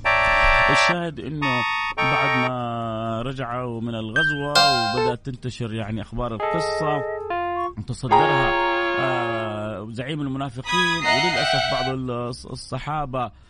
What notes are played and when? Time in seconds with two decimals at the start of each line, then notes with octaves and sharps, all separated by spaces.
0.05 C#5 D5 E5 G5 A5 A#5
1.42 A5 A#5 C#6 D#6
1.98 A4 D#5 G5 A#5 C#6
4.16 G6
4.56 C5 F5 G5
4.97 A4
6.40 G#4 A4 D#5
7.30 F4
7.56 C#6
8.11 F4 G#4 C#5 G5 A#5
10.66 B5 D#6 G#6
11.02 D#5 E5 F#5 A#5 C7
11.33 E5 F#5 G5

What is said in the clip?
الشاهد إنه بعد ما رجعوا من الغزوة وبدأت تنتشر يعني أخبار القصة تصدرها زعيم المنافقين وللأسف بعض الصحابة